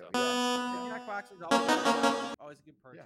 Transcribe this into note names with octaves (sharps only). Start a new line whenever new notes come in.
B3
A#3 C#4
B3 D#4
A#3 C#4
A#3 C#4